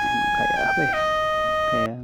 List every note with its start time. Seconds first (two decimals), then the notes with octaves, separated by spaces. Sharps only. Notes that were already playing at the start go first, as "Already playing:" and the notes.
Already playing: G#5
0.57 G5
0.93 D#5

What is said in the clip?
emang kayak apa ya kayak